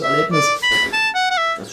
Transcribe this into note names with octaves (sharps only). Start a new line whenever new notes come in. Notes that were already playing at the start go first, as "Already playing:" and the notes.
E5
D5
B5
A5
F#5
F#5
E5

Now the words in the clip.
Erlebnis. Das